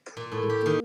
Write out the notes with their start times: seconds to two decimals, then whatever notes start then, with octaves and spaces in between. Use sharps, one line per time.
0.17 A#2
0.32 A2
0.49 G4
0.66 D#3